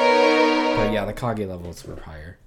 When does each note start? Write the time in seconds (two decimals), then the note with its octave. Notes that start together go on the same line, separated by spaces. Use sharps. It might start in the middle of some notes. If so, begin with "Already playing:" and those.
Already playing: B3 D#4 A#4 C#5